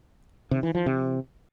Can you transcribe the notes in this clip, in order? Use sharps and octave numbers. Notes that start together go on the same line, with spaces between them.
C3
E3
F3
C3